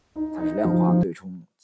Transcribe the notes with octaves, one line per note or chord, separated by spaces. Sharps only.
D#4
D#4
F3
F3